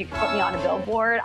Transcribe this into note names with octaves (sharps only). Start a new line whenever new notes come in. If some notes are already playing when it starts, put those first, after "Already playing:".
C#4 E4 B4 A5 C#6 E6
C4 A4